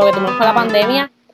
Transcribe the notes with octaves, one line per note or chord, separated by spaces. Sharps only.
C5
G3
B3
G#3
F#3
A4
G3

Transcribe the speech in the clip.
lo que tuvimos con la pandemia,